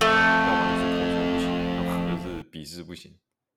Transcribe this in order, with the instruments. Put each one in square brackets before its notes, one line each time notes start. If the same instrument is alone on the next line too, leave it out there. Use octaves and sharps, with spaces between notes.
[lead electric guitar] F2 [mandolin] A3